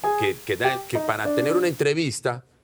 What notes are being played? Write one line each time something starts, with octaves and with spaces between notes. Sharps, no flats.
G#4 G#5
G4 G5
D#4 D#5
D4 D5